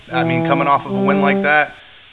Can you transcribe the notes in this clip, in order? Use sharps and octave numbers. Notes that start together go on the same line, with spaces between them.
E3
G3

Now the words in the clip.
I mean, coming off of a win like that,